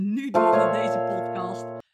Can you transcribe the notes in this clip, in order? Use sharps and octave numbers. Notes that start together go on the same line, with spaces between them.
F3 A3 F4
A#2 C#5 E5 F5